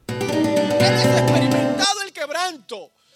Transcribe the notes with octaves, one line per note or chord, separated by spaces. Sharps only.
B2
G4
D4
B2 D#4
D4
G3 D4
B3
B2 C4
D2 C4
D3
D2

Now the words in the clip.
Él es experimentado en quebranto.